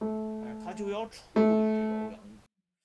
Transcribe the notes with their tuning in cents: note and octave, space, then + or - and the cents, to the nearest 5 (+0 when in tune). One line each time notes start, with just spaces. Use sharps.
A3 -20
A3 -20